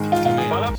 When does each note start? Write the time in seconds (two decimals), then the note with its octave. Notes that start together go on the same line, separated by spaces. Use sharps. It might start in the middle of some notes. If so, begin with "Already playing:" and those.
Already playing: G#2 D#3 G#3
0.12 F4
0.25 F4
0.38 G#4
0.51 A#4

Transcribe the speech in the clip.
Uhum. Também Fala acho.